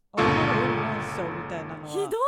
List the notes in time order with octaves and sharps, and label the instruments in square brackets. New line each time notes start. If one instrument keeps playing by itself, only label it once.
[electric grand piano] G1 C#2 A#2 F4 A4 C#6